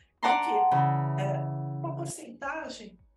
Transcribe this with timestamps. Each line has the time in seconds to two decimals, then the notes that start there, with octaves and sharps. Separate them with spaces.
0.23 D5 F#5 A5 A#5 C6
0.71 C#3 E3